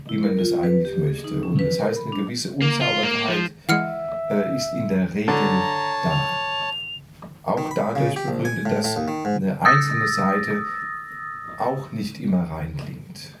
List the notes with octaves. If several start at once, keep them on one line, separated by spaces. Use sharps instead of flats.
E4
A#4
F4
B4
G4
G#4
D#4
C#4
B4
A#4
B5
D4
A#3
F4
A#3
F3
E3 G#3 E5 F#5 F6 C#7
D3 C#5 A5 A#5
F7
D#3
B5
C#3
G4
A#1
G#5
A2
A2
D#2
D#3
G#2
D#6 E6 A6 A#6